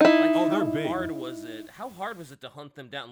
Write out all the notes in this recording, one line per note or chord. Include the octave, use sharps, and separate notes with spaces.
D#4 E4